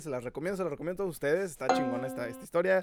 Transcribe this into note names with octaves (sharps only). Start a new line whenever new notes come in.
C4 F#5